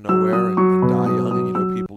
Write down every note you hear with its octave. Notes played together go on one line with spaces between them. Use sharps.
F#3 E6
F#3 D#6
F#3 C#6
B2 B5
F#3 D#6
F#3 D#6
F#3 E6